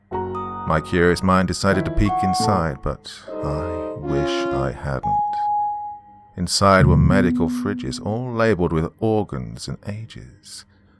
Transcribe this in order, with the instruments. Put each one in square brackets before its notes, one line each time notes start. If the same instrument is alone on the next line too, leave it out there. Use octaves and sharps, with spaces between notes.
[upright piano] F#1 F#4 A#5
[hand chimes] D#6
[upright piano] D#3 F3 E4
[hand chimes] F#5 C#6
[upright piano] A2 A5
[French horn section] G3 D#4 A4 C5 D#5
C#4 F4
[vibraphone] G#5
[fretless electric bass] D#2 B2 D3 G#3
B3